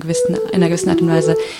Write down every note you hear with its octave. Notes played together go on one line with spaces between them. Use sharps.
B4
A4
A4
G4
F#4
E4
F#4
B4
A4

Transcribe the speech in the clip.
gewissen, in einer gewissen Art und Weise.